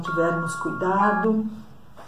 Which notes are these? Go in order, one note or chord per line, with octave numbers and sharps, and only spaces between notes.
C#6 F6
G#5 D6 F6 G#6